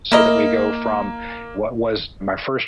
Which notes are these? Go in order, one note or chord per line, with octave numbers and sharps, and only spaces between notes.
A#3 E4 A#4 D#5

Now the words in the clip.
so that we go from what was my first